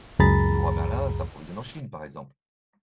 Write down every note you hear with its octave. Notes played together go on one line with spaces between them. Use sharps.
C#2 F#2 G#4 A#5 B5 A6